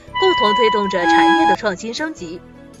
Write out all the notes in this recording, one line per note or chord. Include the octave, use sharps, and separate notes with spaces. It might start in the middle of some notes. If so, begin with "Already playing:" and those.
B5
E4 G#5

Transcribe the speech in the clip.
共同推动着产业的创新升级。